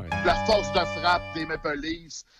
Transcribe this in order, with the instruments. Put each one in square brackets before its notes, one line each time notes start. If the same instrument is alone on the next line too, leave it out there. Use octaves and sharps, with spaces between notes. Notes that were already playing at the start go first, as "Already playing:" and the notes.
[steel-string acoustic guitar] G2 [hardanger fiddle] D5 [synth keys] G#5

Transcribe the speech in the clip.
La force de frappe des Maple Leafs,